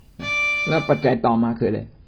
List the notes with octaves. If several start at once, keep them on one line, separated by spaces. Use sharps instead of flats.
D5 D6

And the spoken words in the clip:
นะแล้วปัจจัยต่อมาคือเลย